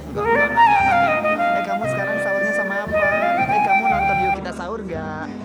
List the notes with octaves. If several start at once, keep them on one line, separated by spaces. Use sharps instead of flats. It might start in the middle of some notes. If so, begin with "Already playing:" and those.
G#4
A#4
D5
A#5
G#5
G5
F5
D#5
D#5
F5
F5
F5
D#5
D5
D#5
D5
D#5
F5
G5
G5
G#5
G5
G5
F5
G5